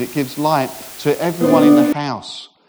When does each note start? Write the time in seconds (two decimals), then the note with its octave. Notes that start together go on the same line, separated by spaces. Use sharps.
1.41 B3
1.43 C5
1.46 D4
1.48 D5